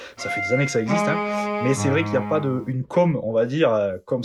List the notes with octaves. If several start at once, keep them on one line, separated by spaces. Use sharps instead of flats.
F5
G#3
G#2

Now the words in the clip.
Ça fait des années que ça existe, hein. Mais c'est vrai qu'il n'y a pas de une com, on va dire, euh, comme